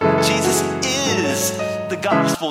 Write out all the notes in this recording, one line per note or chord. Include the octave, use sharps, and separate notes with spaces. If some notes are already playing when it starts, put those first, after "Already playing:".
F#2 C#3 E3 G#3 A4
G#4
A4
F#4
G#4
G#2 F#3 A4
C#5
C#5
D#5
C#3 E3 G#3 E5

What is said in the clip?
Jesus is the gospel.